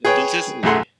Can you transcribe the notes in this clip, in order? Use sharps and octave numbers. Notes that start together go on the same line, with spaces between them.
G#4 B4 C#5 G5
B1 F#2 A3 G#4 F#5 C6